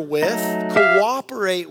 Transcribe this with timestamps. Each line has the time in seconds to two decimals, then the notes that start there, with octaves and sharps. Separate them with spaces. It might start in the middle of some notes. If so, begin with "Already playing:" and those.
0.23 F#3 A3 D#4
0.76 G4 E5 F5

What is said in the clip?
with, cooperate